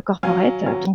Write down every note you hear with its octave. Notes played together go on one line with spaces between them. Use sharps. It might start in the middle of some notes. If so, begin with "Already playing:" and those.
F#3 F5 G#5
F#3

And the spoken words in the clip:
corporate euh, dont